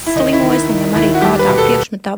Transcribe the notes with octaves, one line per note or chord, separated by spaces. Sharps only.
E4
D#2 D#4
E4
D#3
E4
D#3
D#2 E4
F#4
G3 G4
B4
B2
A4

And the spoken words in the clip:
slimojis, viņam arī kādā priekšmetā